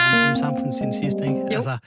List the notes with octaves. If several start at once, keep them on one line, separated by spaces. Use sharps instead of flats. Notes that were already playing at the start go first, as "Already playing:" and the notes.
Already playing: F4
A#3
C4
C4
G#3
G3
C4